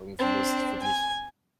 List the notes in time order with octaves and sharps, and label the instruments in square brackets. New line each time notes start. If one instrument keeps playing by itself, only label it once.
[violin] C4 D4
G#5